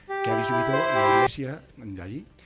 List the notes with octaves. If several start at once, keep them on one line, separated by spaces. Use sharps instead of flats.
G4
E4
E4
C5
G4